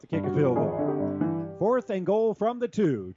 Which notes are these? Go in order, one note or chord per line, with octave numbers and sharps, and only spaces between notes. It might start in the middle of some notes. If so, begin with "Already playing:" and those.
G2
F#4
F3
G#1 G#4
D3
G4
G2
E3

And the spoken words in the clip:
to kick a field goal. Fourth and goal from the two.